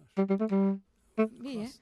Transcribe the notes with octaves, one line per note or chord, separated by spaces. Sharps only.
G3
G3
A3
G3
A3